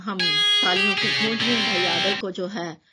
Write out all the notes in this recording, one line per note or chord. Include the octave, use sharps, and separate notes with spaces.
G#4
G4
C#4 G#4
G3 C4